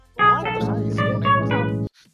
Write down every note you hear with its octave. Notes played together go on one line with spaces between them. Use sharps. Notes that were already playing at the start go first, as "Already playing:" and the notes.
B1 G#4
A4
A2 E3 G#3 C#4
B1 D5
C#5
A2 E3 G#3 C#4
B4